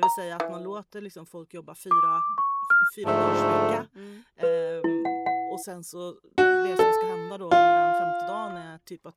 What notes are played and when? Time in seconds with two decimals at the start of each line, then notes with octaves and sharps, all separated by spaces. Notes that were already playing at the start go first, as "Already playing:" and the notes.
0.03 A#5
0.40 E3
1.91 D6
2.38 C#6
2.70 F6
3.06 G#2 D3 F3 A3
4.43 B4
4.84 E4
5.05 F#5
5.26 F#5
6.38 F#4
6.79 A4
7.51 F4